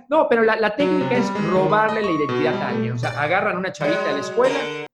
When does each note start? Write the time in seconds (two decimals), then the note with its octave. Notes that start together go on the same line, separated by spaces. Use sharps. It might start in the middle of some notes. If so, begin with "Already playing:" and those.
0.80 F#3
1.01 C3
1.15 G3
1.35 G#3
1.56 D#3
1.70 B5
1.89 D#5
2.04 C#6
2.29 B2
2.53 G3
2.69 A3
3.03 D5
3.81 F#3 G#3
4.44 D3 A#4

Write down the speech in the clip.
No, pero la, la, técnica es robarle la identidad a alguien. O sea, agarran una chavita de la escuela